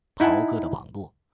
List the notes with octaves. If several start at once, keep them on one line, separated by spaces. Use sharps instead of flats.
D#4 E4 F#5 G#5 A5